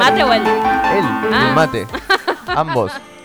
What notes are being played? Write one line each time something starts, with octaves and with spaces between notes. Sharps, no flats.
A3 G5
A2 F#5
A3 A5
A2 G5
C4 A5
A2
A3
C4